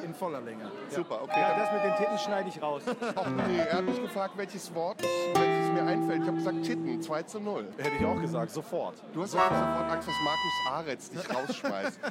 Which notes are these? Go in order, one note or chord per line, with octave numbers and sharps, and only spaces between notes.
D#5 G5 G#5
C3
A#1
E5
F#3
B3
F4 C5
E3 G4
A4
F#2 A3 C4
E3
F#4 C#5 E5 A#5 D6
D#2 E4
B5